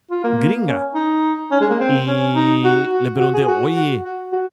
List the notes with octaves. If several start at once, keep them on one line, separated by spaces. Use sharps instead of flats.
F4
A#3
C#4
D#4
C#4
G#3
A#3
C4
C#4
D#4
F#4
F#4
F#4
G#4
F#4
F#4
F#4
F#4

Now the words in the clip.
gringa. Y le pregunté, oye,